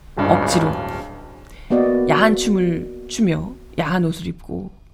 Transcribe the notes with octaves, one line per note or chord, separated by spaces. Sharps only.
D1 C#2 G2
A#3 B3 F#4 D5 D#5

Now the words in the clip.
억지로 야한 춤을 추며 야한 옷을 입고